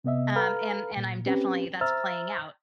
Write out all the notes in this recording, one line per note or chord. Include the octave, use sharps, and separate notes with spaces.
C3 B3 D#5 E5
A4 B4 F5 A#5 B5 F6
A#2
C4 C#4 G4 B4
C5 E5 A#5 E6 F6 A6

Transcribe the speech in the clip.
Um, and and I'm definitely that's playing out.